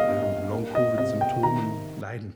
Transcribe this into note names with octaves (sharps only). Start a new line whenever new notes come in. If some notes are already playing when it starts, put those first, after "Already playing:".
Already playing: A#2 G3 D#5 F5
G2
D#5
A#3
D#5
C3 D#5
G5
D#3 A#5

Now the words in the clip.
ähm, Long-Covid-Symptomen leiden